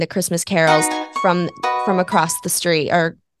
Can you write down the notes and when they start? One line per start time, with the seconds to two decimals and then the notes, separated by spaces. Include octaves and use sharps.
0.67 D#4 F#4 B4 F#5
0.91 G#5
1.16 C#6
1.63 F#4 B4 D#5
2.12 B5